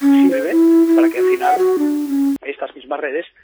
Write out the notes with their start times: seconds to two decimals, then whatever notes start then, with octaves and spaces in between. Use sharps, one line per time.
0.02 C#4
0.31 C5
0.51 E4
0.87 E4
1.16 F#4
1.41 F#5
1.58 F#4
1.79 D4
2.08 C#4